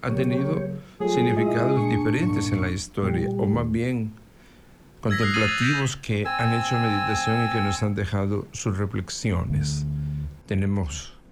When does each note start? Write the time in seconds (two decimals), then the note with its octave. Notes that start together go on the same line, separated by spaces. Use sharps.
0.09 C#3 F#3 A#3 G4 C#5
1.00 F#3 G3 A3 F4 G#4
1.37 G#3 E4 G#4 D#5
1.77 A#2 D4 C#6
2.22 C2 G#2
3.03 A#2 G3
3.54 D#2
5.10 E6 G#6 A#6 B6
5.21 D#6 F6 F#6 C7
5.34 D#6 G#6 A6 C7 D#7 F#7
5.47 E6 F#6 G#6 A#6 F7 F#7
5.61 G6 A#6 B6 D#7 E7
6.25 C4 G#5 E6
9.50 D2